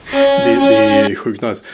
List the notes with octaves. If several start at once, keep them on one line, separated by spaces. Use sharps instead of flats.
C#4
C#4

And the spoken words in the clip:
Det, det är sjukt nice.